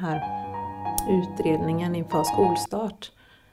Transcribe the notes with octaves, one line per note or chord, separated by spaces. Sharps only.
G5
G2 G#5
G2
A#5
G2
E3 G#5
G2
E3
G#2
G#2
G#2
E3 A#5
G#5
G#2
G#5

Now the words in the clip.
här utredningen inför skolstart.